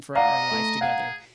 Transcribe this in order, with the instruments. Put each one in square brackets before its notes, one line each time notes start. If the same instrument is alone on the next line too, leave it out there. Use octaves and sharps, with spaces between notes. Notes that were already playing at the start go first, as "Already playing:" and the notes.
[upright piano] D5 F5 F#5 [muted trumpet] D#5 [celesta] A#5
[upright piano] A3
[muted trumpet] G#4 [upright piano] F5 F#5